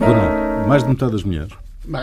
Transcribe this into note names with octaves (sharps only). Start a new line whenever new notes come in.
A3 C#4 D#4 A#4 D#5 E5